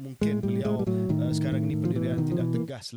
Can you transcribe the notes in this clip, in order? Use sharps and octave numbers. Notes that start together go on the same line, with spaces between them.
A2 G#3
A2 G3
A2 G#3
G3
A2 F#3
A2 D#3
A2
A2
A2
F3
B2 E3
B2 D#3
F3
B2 E3
A#3